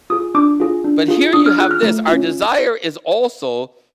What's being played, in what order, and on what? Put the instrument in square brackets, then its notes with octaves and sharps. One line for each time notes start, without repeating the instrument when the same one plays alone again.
[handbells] F4 G#4 D#6
D4 D6
F4 G#4
D4
F4 G#4
D4 D#6
F6
F4 G#4 F#6
F6
A3
C#4 F4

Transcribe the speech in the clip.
But here you have this our desire is also